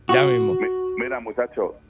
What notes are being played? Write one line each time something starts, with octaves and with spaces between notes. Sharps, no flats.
F#4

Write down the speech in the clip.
Ya mismo. Mi- Mira, muchachos,